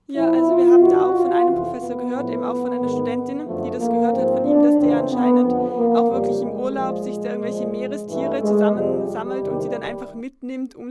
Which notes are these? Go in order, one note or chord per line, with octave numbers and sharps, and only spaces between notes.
A#2 F3 E4
F4
G2 D#3 F#4
F4
F2 C3 E3
B3
A2 F3
G#2 D#3
F#2 D3 F3 A3
A#3
G#2 F3 C4
D4
F2 C#3 E3 C4
B3
F2 D3 F3 B3
A#3
F2 C#3 F3 G3
G#3
A#2 F3
A#2 F3
G2 E3 A3
G#3
F2 C3 F3 G3
E2 C3 D#3